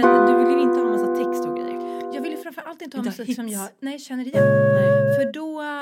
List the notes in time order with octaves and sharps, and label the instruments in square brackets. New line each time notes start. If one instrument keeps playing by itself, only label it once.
[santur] B3 F4 G4 F#5
[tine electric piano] A#2 C#3 G#3 [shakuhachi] C#5